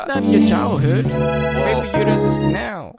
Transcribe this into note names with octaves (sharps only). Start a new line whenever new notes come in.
G2 A3 D4
C3
D2 B4 E5 G#5
C#2 D#4 G#4
A#5